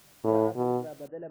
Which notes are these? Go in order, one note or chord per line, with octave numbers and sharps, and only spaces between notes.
A2
B2